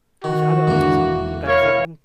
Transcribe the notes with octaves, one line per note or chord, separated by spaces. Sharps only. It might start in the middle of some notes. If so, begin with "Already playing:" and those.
D#3 F#4
E2 G#2 D3 E3 A#3
E1
E4 A#4 C#5 F5